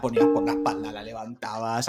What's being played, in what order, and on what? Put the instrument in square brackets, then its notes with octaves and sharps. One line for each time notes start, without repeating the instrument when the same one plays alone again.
[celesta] D4 A#4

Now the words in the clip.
ponías por la espalda, la levantabas,